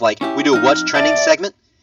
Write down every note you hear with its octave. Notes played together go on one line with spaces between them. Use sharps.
C#4 E4 G4
F2 D#4 F6
D5 E5 A5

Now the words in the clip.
Like we do a what's trending segment,